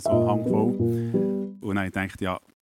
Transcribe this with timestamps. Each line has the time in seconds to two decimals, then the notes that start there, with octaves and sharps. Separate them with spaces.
0.06 E5
0.11 A#2 D#5
0.45 G3 B3
0.79 A#2
1.14 G3 B3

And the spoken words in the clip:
so eine Handvoll. Und dann habe ich ja,